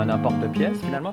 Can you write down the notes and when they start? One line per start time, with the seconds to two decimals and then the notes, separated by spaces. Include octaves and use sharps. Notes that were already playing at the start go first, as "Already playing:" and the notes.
Already playing: G#2 D#3
0.12 A#3
0.30 A#3
0.56 G#3
0.82 F3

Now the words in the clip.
un emporte-pièce finalement,